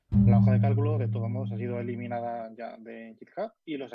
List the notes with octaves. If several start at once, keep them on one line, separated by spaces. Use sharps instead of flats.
A2 G3